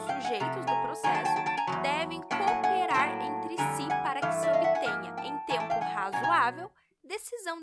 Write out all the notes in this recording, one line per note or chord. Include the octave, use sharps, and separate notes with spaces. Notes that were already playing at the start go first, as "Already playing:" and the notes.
Already playing: G#2 F3 A3
F5 G5
F#5 G#5
C3 F3 A3 A#5
G#5 A#5
G2 D#3 F#3 A#3 G#5 A#5
G5 A5
G5 A5
G5 A5
G5 A5
G#5 A#5
E2 B2 F#3
A2 F#3 A#3 G5 A5
F#5 G#5
F#5 G#5
A#5
A2 F#3 A#3 G5 A5
F2 D3 G3 G#5 A#5
F#5 G#5
G2 E3 A3 F5
D5 E5
D#5 F5
E5 F#5
F#5 G#5
G#2 F3 A#3
G5 A5
A2 E3 A3 G#5 A#5
G5 A5
F5 G5
F#5 G#5
B2 F#3 A#3 G#5 A#5
G#5 A#5